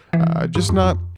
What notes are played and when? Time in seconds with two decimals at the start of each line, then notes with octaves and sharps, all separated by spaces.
0.13 E3
0.55 G2
0.69 F2
0.83 F2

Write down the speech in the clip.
Uh, just not